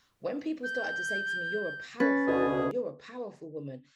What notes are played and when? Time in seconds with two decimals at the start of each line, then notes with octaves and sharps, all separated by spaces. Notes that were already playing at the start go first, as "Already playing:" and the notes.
0.63 G6
2.00 C#4 B4 A6
2.27 D2 B2 G#4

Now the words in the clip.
when people started to say to me, You're a powerful woman, you're a powerful woman,